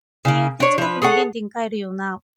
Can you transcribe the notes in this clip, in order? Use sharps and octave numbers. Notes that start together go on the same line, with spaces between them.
C#3 A#3
D4 C#5
F3 B4
G#4 A4 C#5 F#5